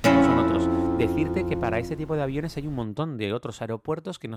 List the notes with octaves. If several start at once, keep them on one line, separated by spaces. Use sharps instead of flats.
F2 C#4 E4